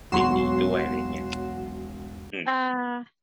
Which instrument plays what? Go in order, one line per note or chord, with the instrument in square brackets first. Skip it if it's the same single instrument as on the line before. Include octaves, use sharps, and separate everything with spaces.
[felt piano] E1 [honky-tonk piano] B1 C#6 [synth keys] F#3 C7 E7 [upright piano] F#4 C6